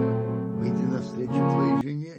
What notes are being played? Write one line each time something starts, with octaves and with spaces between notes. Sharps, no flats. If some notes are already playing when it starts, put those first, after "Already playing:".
Already playing: A#2 F#3 A3 C4
C#3 F#3 A3
C#3 F3 A#3 C#4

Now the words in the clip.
Выйди навстречу твоей жене,